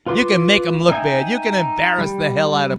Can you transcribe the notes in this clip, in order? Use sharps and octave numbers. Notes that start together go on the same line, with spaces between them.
F4 B4 C6 D6
D#4 E5 G5 G#5
G3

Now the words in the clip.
you can make them look bad, you can embarrass the hell out of